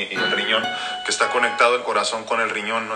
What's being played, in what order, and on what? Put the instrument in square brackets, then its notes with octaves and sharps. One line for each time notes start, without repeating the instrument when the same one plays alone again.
[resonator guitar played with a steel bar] G#3 A#3 F#4 [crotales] F#6 G#6 F#7
[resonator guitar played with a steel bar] F#5
[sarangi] G#5 [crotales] C#6 C#7